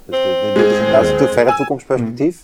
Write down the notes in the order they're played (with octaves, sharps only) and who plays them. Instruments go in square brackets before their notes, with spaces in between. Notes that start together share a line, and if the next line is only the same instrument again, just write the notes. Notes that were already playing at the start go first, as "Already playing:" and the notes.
[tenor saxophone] C4
[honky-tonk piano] G#3 G#4
G#5 E6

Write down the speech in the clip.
Dus dit, dit- is inderdaad een te- verre toekomstperspectief.